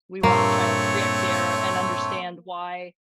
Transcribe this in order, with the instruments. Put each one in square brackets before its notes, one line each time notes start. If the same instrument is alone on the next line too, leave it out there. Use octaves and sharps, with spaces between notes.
[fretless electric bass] G2 A#2 [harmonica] A3 C4 C#5 [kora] A#3